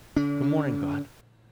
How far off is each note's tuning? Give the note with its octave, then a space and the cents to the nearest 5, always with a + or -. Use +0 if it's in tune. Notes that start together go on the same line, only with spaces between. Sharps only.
D3 -30 D4 -45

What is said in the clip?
Good morning, God.